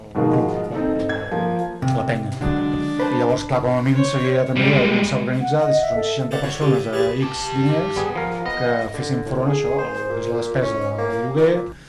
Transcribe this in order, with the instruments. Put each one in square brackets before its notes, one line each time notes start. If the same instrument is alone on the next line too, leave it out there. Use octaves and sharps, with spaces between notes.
[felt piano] G#2 B2 D#3 F3 G#3 A#3
C4 D#4 A4
G#6
F3 A#3
[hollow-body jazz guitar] C3
[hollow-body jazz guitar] D3 F#3 G#3 [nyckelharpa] D4
[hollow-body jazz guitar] B4 C5 A5
[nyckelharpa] C5 C#5
[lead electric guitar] G3 G#3
[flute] F#5
D#5
E5
A4
[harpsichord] A4 A#4 C5 D5 E5 F#5
C4 F4 C#5
C#2 C#3 G4 A4
E5
G4 G#4 B4 G#5 A5 B5
[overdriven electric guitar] G4 A5
[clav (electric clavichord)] G3 B3 G#4
F3 A#4
[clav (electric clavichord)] B3 [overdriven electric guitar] D#5
[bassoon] D3
A2
G#4
C5
A#2
A#2
C#4
A#3
A#2